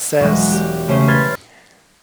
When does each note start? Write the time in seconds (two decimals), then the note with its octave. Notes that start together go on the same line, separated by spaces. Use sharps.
0.20 E1 F#3 G#3 F#6
0.52 G4
0.88 C#3 A3 C#4 C5
1.08 B4 C6 F6 G#6 A6